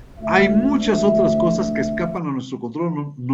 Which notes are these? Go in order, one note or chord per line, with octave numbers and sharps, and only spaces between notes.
D2 E5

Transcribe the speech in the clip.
hay muchas otras cosas que escapan a nuestro control